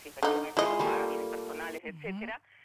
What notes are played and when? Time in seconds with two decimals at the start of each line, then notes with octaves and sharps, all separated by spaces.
0.23 D3 D#4
0.57 G#3 E4 F4 D#5
0.79 G3 A3 A#3